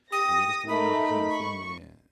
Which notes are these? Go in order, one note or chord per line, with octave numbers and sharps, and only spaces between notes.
G4 D#6 A#6
A3 D#4 A#4 B5
C#6